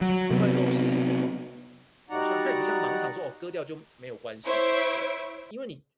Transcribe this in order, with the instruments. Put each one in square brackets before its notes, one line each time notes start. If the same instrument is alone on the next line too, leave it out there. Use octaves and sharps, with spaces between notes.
[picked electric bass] F#3
C3 F#3 B3
[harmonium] G3 D#4 F#4 D5 F#5 A#5
[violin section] E4 C5 C#5 E5 D7